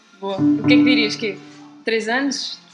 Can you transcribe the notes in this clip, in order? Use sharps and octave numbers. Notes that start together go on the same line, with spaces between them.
D3
D3